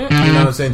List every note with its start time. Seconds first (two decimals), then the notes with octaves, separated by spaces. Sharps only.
0.11 D3
0.23 D#3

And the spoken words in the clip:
You know what I'm saying?